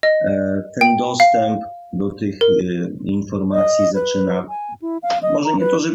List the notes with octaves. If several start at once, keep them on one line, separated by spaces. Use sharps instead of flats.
D#5
G5
F5
A#4
D#5
B4
G#5
E4
F5
D#5
A#5
B4